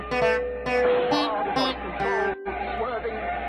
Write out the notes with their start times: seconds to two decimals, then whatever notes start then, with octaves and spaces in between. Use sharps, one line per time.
0.11 B3
0.22 A3
0.66 B3
1.11 D4
1.56 C4
2.00 G3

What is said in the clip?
Was out of control, swerving,